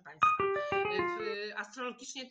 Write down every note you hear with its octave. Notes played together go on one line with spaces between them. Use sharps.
D#6
G4
D5
G4
G#4
F4
A4